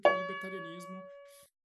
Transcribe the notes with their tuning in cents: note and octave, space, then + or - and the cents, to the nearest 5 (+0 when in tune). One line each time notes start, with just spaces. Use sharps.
C#5 +30